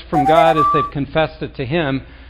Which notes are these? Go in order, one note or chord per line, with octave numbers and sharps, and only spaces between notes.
F#5
G5
F5
G5
D6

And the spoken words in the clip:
from God as they've confessed it to him,